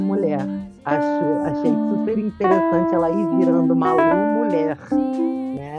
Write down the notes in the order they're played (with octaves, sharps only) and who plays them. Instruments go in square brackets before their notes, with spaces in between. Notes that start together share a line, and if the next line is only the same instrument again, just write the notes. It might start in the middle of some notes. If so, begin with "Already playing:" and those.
Already playing: [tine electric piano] D4
[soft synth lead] G3
[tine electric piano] D4
[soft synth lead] B3
A3
[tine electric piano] F#4
E4
[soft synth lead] C4
[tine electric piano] F#4
E4
D4
[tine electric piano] C4 [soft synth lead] D4
[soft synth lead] E4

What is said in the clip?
Mulher. Acho, achei super interessante ela ir virando Malu mulher, né?